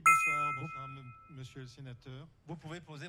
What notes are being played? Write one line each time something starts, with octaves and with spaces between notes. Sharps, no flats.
E6 C7 D#7